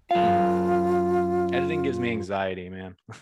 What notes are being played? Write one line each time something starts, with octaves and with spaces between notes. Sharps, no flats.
F#2 F4 F5